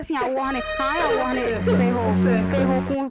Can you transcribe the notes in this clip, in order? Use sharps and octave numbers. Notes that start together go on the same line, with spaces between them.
D#5
F#2